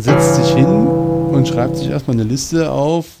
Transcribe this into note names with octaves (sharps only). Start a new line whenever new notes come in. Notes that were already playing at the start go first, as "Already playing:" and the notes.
G2 C#3 E3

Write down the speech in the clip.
setzt sich hin und schreibt sich erstmal eine Liste auf